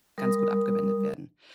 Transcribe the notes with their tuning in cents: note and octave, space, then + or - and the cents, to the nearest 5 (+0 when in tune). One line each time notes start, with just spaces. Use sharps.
G3 +20 A#4 +0 D#6 +0